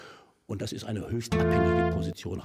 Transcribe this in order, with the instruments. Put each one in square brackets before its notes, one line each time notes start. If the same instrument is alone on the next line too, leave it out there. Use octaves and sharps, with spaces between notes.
[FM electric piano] E2 [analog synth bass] E3 [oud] A3 [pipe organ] F4